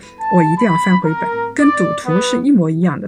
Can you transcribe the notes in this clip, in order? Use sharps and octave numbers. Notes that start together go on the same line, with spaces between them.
A5
B5
A#4
D5
B3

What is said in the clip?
我一定要翻回本，跟赌徒是一模一样的。